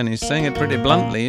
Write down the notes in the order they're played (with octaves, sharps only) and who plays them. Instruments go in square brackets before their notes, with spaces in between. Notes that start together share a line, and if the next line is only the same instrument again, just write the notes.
[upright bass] D#3 [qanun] A#3
[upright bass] F#3 [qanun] F#4
[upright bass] G#2 [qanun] A#3
[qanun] A#4
[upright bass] G#2
[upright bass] A#2 [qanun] A#3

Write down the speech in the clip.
and he's saying it pretty bluntly,